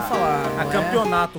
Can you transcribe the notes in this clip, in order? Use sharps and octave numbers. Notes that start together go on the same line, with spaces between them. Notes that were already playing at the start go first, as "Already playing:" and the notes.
Already playing: G#2
A#3 G4
G#2
G#2
G#4